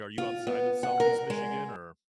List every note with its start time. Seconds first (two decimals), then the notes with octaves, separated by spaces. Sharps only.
0.18 F4
0.47 B3
0.83 F#5
1.00 A#4
1.30 G#3